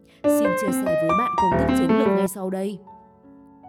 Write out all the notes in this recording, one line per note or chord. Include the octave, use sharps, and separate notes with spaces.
D4
C5
C4
D#5
D6
A#5
D#1
C4
A3
G3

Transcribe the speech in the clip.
Xin chia sẻ với bạn công thức chiến lược ngay sau đây.